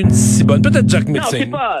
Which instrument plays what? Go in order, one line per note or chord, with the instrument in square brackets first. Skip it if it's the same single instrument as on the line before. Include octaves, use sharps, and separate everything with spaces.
[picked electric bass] G#2 B2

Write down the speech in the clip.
une si bonne. Peut-être Jack Metzing.